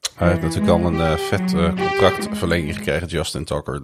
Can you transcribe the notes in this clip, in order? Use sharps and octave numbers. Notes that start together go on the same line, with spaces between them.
E3
G#3
G4
F#3
G4
G#3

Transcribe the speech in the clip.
Hij heeft natuurlijk al een uh, vet uh, contractverlenging gekregen, Justin Tucker.